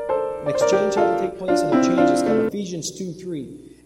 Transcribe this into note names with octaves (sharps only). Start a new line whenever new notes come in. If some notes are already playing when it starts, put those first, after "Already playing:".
Already playing: A#4 D5
A4 C5
D5
C5
A#4 D5
G4 A#4
F4 A4
D4 F4
C4 E4
D4 F4
A3